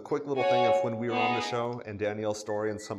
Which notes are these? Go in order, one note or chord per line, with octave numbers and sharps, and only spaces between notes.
F#4 C#5 G#5
B3 D#4 G#4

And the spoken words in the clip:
quick little thing of when we were on the show and Danielle's story and some